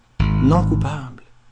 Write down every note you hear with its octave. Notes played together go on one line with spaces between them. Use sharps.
G#1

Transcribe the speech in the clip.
non coupable.